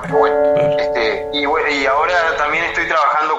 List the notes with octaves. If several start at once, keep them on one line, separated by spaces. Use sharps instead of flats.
D3 C#4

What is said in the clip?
pero bueno. Claro. Este, y, bueno, y ahora también estoy trabajando